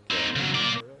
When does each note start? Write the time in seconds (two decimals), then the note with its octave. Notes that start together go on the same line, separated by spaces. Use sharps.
0.11 C4 D#4
0.36 C#3 F#3
0.55 A#3 D5